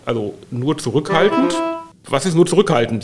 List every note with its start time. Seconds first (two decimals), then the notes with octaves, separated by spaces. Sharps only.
1.09 G3
1.20 G3
1.31 E4
1.42 F3
1.53 E4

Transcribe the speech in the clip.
Also nur zurückhaltend. Was ist nur zurückhaltend?